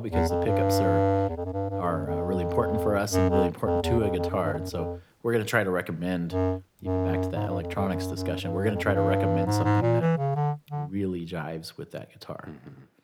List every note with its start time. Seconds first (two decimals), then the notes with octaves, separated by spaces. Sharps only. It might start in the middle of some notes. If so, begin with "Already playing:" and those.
0.12 E2
0.29 F2
0.46 G2
1.29 E2
1.37 F2
1.45 F#2
1.53 G2
1.70 G2
1.83 F2
1.87 F#2
2.06 F2
3.11 F#2
3.30 F2
3.64 F2
3.82 E2
4.00 F2
4.17 F2
4.30 F#2
4.44 G2
4.53 F2
4.57 F#2
4.71 F2
6.30 F#2
6.82 F#2
7.35 G#2
7.48 G2
7.61 F2
7.76 F2
7.88 F#2
8.15 F#2
8.41 G2
8.74 F2
8.84 F#2
8.94 G2
9.47 G#2
9.64 G#2
9.82 A#2
10.01 E3
10.18 C#3
10.35 D3
10.70 D3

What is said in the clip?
because the pickups are are uh, really important for us and really important to a guitar. And so we're going to try to recommend, even back to that electronics discussion, we're going to try to recommend something that really jives with that guitar mm-hmm.